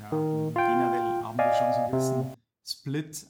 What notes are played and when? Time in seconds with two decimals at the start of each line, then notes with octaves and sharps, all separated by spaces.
0.12 D#3
0.56 F4 G5
1.39 D5 D#5 F5 G#5
1.93 C3